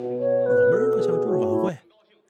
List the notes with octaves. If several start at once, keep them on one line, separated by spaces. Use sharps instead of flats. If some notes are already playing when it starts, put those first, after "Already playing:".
Already playing: B2
C#5
B4
A4
G#4
A2 F#4
E4